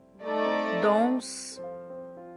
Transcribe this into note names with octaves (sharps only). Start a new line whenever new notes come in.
A3 D#4 D5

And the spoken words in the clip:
dons